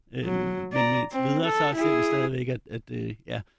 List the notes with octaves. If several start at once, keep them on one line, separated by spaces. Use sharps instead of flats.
F#3
D5 A#5
C4
A4
E4 G#4